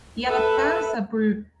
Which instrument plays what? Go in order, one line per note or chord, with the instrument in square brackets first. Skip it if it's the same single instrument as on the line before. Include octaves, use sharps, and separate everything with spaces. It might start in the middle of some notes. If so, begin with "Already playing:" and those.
[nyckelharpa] A4 [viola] B4 E5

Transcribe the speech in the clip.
e ela passa por,